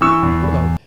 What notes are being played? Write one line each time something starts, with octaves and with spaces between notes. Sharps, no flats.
E3 C#6 E6
E2
E2